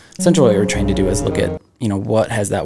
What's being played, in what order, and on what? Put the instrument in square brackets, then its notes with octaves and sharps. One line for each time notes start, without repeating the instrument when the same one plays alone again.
[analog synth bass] F#3
[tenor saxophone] C#3 [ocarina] C5
[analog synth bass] B1 [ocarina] D4
[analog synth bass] D#1
[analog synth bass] F2 [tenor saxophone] D#3